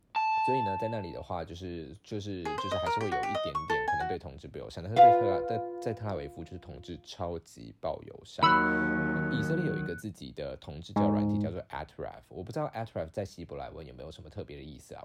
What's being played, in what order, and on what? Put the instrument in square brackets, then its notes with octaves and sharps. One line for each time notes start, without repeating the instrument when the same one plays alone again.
[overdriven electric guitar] A5
[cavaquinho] G#4
C5
D#5
A#4
G4
F#4
G4
D#5
C#6
A4
G#5
F#4
[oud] F4 B4 F5
[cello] D#2 [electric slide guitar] D#3 F#3 [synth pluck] B5 E6 [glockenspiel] F#6 C#7
[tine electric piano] G#2